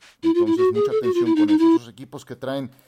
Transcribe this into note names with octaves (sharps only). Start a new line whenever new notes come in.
E4
F4
E4
F#4
G#4
A4
F#4
F4
E4
D#4
D#4
E4